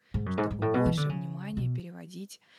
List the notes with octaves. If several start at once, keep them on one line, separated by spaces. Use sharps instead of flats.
G#2
F#2
G#2
G#2
A2
B2
E3
D3
C#3
B2